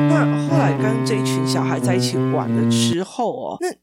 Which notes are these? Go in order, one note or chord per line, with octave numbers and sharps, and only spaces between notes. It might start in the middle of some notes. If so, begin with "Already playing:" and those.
Already playing: D3
C#3
C3
B2
C3
A#2